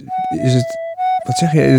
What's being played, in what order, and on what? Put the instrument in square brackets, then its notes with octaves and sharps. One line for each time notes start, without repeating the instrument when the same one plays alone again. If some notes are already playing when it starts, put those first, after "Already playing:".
[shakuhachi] F#5
E5
F#5
E5
F#5
E5